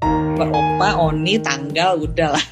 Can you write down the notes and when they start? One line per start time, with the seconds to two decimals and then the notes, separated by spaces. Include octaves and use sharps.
0.02 D#2 D#3 A#3 A#5
0.54 G#5
1.07 D#3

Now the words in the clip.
Mbak Opa, Oni, tanggal, udah lah.